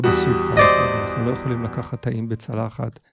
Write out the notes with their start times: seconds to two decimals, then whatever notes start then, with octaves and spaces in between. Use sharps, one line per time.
0.04 E2 G3 F#4
0.57 C5 D5 D#5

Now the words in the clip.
בסוג תא אחד. אנחנו לא יכולים לקחת תאים בצלחת